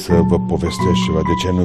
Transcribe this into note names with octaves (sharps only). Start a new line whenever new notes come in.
A#2 F#3 A5
C6
A#2 F#3 B5
C6
B5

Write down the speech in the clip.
să vă povestesc ceva. De ce nu